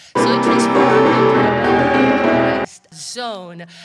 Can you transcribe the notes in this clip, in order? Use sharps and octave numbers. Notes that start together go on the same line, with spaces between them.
C3 E3 G3 A#3 B4
C3 E3 G3 A#3
C3 E3 G3 A#3 C#5
A4
C3 E3 G3 A#3
E2 B2 G#3
E2 B2 G#3 G4
C#4
E2 B2 G#3 C4
C#4
E2 B2 G#3 E4